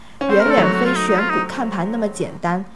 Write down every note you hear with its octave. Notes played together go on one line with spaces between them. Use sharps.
C#4
C4 C5
A#4
A3
A4
F#3 F#4
A3
F#4
F4
D#4
D#4
F4
D#4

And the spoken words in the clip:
远远非选股看盘那么简单。